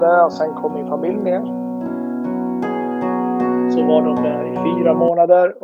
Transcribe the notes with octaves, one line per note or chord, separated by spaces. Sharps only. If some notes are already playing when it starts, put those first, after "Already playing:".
Already playing: F#3 C#4
B2
F#3
B2
F#3
B2 C#4 E4
F#3 F#4
B2 G#4
F#3 F#4
B2 F#4
F#3
B2
F#3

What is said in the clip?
det och sen kom min familj ner. Så var de där i fyra månader